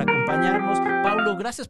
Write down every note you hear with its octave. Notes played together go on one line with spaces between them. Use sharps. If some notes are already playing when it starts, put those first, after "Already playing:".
Already playing: D#3 G3 A#3
A#4
F3 C4 G4
G#4
G4
G#4
G4
D#5
F5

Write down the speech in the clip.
acompañarnos. Paulo, gracias